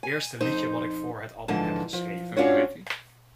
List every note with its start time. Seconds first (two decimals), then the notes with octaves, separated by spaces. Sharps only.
0.03 G#5
0.41 F2 D#4 C5
1.48 G#2 D3 E3 F3 A5
1.93 F3
2.37 C#4 D4 F4 F#4 C#5